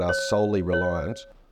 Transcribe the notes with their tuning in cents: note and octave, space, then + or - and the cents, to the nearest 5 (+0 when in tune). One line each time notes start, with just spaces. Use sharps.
C#5 -35
C#5 -20